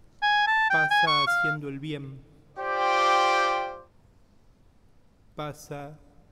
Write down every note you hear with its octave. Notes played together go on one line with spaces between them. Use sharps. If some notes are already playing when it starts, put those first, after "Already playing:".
G#5
A5
G5
G#5
C#6
F5
F4 G4 C5 D5 G5 D6